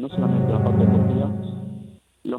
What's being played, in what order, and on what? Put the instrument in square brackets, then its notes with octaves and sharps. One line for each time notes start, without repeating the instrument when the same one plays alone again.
[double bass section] F2 G#2 C3 F#3 G#3